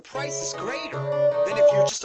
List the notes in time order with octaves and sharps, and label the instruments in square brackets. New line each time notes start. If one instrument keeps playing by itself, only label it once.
[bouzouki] C#3 E4
E3 A3 D#4
C#3 D4
D4
E3 A3 D#4
D4
C#3 C#4